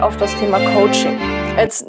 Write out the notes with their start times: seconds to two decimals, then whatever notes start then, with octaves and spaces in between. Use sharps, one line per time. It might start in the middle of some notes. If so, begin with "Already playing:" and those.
Already playing: D2 D3 A3
0.21 G4 C5
0.53 A2 A3 C4 C5 F5
0.86 G4 C5
1.18 D2 D3 G3 D4 F4 A4